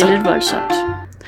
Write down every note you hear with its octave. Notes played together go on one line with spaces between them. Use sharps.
D3 G3 D4 F4
F4
B2 A3 D4 G4
F4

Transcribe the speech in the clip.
Det er lidt voldsomt.